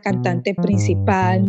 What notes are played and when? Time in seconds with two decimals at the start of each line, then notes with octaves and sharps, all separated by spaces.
0.10 B2
0.58 F3
0.72 G#2
0.90 G2
1.22 A2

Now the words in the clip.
cantante principal